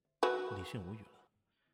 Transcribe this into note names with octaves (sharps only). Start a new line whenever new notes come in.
F#3 F#4 B4